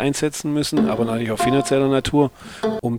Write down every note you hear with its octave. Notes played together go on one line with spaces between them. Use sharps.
D2
F4
A3